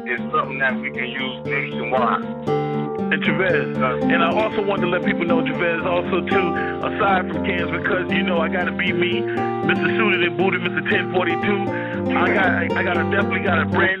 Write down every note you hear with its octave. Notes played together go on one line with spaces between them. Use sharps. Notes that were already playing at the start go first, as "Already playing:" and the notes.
Already playing: A#3 G4
D2
D3
D2
A#3
D2
D3
D2
A#3
D2
D3 G4
D2
G3
D2
D3
D2
G3 C4
D2 F4
D4
D3
D2 D4
G3 C4
D2 C4
D3 D4
F2
F4
G3
F2 G4
D3
F2
G3
F2
D3
F2
G3
F2
G3
A#2
A#3
A#2 G4
G3
F4
A#2
A#3
A#2
G3
A#2 G4
A#3
G4
A#2
F3 D4
G2
C4
A#3
F4
D4
G2 C4
F3 A#4
G2 G4
A#3
G2
F3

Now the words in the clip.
is something that we can use nationwide. And Chevez. And I also wanted to let people know, Chevez, also too, aside from cans, because you know I gotta be me, Mr. Suited and Booted, Mr. ten forty two. I got I, I got a definitely got a brand